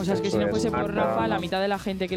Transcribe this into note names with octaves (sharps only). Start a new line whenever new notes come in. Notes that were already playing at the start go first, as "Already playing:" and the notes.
Already playing: E2
E3 A4
E2
E2 A4
E2
G3 C5
E2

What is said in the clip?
O sea, es que si no fuese por Rafa, la mitad de la gente que